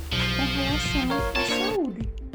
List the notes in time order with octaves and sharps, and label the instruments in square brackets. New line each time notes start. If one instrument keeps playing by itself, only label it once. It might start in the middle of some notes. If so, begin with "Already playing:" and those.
[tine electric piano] B1 [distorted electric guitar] F3
[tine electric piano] A#4 C#5 F5
[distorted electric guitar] A2 A5 [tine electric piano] F4 A#4 C#5
[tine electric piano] A#3 D4 C5 [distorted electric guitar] C#5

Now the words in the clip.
com relação à saúde.